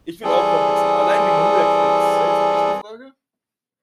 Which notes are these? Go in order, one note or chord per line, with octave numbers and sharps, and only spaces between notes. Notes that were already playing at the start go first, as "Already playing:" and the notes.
E3 G3 C4 G#4 A4